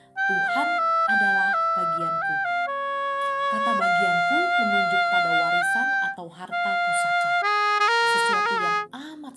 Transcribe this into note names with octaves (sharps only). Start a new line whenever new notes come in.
G5
F5
E5
G5
E5
E5
G5
F5
C#5
F5
G5
F5
G#4
G#4
A#4
G#4
A#4
G#4